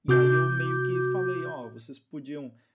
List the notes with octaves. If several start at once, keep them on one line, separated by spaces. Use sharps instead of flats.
C3 F#4 D6 G6